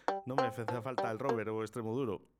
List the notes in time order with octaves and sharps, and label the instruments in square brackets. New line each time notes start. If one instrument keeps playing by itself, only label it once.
[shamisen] G3
C4
F3
G3
A#3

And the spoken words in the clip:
no me hace falta el Robert o Extremo Duro.